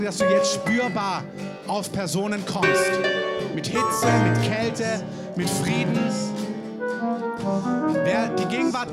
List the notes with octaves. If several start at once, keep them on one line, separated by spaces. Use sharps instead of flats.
C#5
B6
F#3 F#4 G4 C#5
D5
A4 C#6
A#1 D4 D#4 F5
D3
F#3
A#2 C#3 F#3 G3
D3 D#3 F#3 D#4
G#3 C4 G#4 A#4
B4
A#3
A#4
G3
B3
D#4
C#5
A#3
F#4
E4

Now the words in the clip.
dir, dass du jetzt spürbar auf Personen kommst. Mit Hitze, mit Kälte, mit Frieden, Wer die Gegenwart